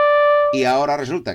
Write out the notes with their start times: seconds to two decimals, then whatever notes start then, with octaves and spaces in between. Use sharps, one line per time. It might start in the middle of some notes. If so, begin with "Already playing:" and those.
Already playing: D5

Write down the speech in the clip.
Y ahora resulta